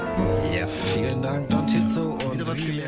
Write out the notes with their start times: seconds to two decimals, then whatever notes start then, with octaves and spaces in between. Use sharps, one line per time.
0.16 G2 B3 D#4 G4 A#4 C#5
0.78 G#2 E3 C#4 A4 A#4 E5
1.30 D4 C5
1.49 A3 C#4 E4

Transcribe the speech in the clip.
Ja, vielen Dank, Don Tizzo und Wieder was Vivian.